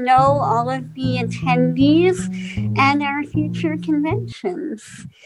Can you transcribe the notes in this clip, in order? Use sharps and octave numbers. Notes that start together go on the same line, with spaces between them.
D3
A#2 D#3
A#2 F3
E3
A#2 F3
F#3
A2 G#3
A#2 F3
A#2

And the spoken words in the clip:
know all of the attendees and our future conventions.